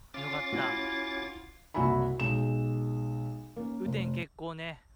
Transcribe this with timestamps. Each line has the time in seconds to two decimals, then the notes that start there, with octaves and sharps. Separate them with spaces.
0.14 C#4 F4 D6 A6
0.52 E4 F#4
1.74 F#1 C2 F#4 E5 G#5 B5
2.20 B1 G#3 E7
3.56 A#3 C#4
3.85 F1